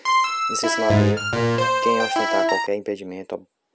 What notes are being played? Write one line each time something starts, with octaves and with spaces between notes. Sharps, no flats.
C6
E6
E4
G#2
F6
A#2
C5
G5
E4
A#5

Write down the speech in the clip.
Inscrição na OAB. Quem ostentar qualquer impedimento